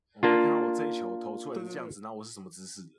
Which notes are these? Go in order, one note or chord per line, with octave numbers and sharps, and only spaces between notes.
A#3 D4 F4